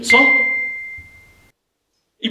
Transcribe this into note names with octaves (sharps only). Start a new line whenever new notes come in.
C7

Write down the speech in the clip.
co? I